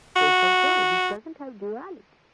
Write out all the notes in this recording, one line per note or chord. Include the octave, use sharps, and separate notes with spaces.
F#4